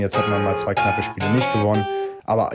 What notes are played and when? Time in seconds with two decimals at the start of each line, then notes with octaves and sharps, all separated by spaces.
0.13 A2 F3 G#4
0.77 A2 F4 G#5
1.20 D3 G#3 A4
1.38 F3 C#4
1.74 G4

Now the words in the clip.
Jetzt hat man mal zwei knappe Spiele nicht gewonnen, aber